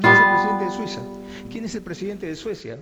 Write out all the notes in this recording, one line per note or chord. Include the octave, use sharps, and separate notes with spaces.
G3 B3 F4